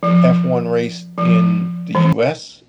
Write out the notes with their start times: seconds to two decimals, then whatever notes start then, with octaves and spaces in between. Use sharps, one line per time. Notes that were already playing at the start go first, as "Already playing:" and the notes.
0.03 F3
1.18 F3
1.95 E3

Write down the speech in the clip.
F1 race in the U.S.